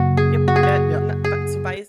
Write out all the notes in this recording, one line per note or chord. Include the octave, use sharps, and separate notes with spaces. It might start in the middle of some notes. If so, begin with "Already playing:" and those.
Already playing: F#2 C#3 A#3 F#4
G#4
F#4
G#4
F#4
G#4